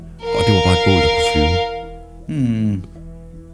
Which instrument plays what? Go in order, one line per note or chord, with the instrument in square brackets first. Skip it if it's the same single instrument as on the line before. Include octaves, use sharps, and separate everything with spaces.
[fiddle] A#4 F5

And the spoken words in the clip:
Og det var bare et bål, der kunne flyve. Mm.